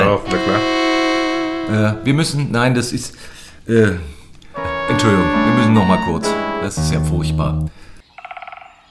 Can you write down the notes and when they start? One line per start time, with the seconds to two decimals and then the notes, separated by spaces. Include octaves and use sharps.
0.26 E4 F#4 C5
4.56 E3 C#4 A#4 C#5
4.88 D4
5.33 G3 A3 C#4
5.75 C#5 F#5 A#5
6.23 G2 G#3 E4 G#4 C#5
6.77 D#2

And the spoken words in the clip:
Ja, na klar. Äh, wir müssen, nein, das ist, äh, Entschuldigung, wir müssen noch mal kurz. Das ist ja furchtbar.